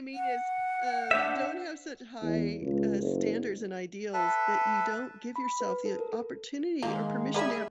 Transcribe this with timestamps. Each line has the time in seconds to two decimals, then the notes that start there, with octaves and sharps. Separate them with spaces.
0.14 F#5
1.11 D4 C5 E5
2.22 E2
2.62 C#2
3.00 F#1
4.13 A4 B4 E5 A5
5.36 B5
5.61 B4
5.86 A4
6.00 A#4
6.82 G#2 D#3 G#3 A#3 D#4
7.34 G3 G#4 B4 E5 B5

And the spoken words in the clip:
mean is, um, don't have such high uh, standards and ideals that you don't give yourself the opportunity or permission to have